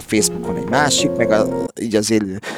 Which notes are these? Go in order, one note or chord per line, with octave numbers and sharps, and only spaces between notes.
F3 G#4
A#3
A#4
C3
C5
F2
F3 C#5
A#3 C#5
C5
C3
A#4